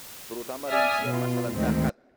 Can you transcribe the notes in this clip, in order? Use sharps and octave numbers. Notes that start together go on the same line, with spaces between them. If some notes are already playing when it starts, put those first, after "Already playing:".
D5 E5 G#5 D#6 F6
B2 F4
D2 G#2 D#3 C4